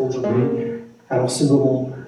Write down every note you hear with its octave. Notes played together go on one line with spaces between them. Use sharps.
G#3
A#2
B2
A#3